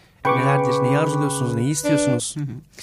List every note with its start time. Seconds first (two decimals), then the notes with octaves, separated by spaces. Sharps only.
0.25 C#3 B4 G5 C#6 D6
1.84 D4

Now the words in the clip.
nelerdir? Neyi arzuluyorsunuz? Neyi istiyorsunuz hı hı.